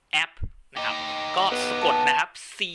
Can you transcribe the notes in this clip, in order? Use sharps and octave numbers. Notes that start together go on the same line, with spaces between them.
D#4 G4
B3
A5